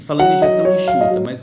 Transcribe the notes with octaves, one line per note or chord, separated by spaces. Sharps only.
F#3 F#5
D#5
F#3 C#5
F5
D#5
F#3